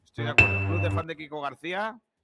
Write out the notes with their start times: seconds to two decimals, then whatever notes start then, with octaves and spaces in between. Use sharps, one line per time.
0.18 A#2
0.38 G2 E7